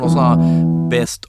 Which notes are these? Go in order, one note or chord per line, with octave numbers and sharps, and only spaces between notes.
E3 B3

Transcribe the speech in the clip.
någon sån här Best